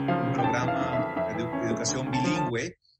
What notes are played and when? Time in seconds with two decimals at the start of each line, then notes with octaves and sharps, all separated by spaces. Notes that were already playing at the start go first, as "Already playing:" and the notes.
Already playing: C#2 C#3
0.08 F3 F5
0.26 C#3
0.38 G5
0.44 F2 A5
0.63 E3
0.68 F5
0.81 F2
0.93 E5
0.99 F2
1.16 F2 E5
1.34 E3
1.52 C#4
1.71 A3
1.88 D2
2.06 D2
2.13 A5
2.24 F3
2.36 A5